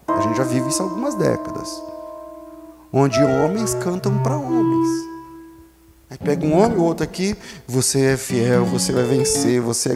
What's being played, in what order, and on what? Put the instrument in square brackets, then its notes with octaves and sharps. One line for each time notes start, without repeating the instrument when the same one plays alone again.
[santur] D#4 E4 C5 D#5
[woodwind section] E5
A#4
B2
C3
E4
[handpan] E3 F3 G3 C#4
E3
E3 F#3 F#4 F#5
F#3 G#3 A#3
[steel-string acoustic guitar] G3
F#3
C#4
A4
A4
C#3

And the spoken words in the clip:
A gente já vive isso há algumas décadas. Onde homens cantam para homens. Aí pega um homem, o outro aqui, você é fiel, você vai vencer, você é